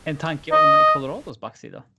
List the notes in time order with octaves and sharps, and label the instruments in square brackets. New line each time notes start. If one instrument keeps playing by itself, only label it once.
[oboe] D#5